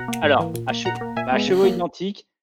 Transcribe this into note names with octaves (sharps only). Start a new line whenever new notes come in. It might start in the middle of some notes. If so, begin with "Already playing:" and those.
Already playing: B2 F#5 A#5
A#3
G#2
E3 A#3
A#2
A#3
A#2 F#5 A#5
A#3
A#2 E5 G#5
G#3 B3
C#3
F#3 A#3